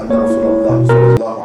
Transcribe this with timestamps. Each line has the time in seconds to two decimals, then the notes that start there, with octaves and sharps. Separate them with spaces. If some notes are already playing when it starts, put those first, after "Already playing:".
0.10 A#3 C#5
0.30 E4
0.50 E4
0.69 B2
0.89 B2 A#4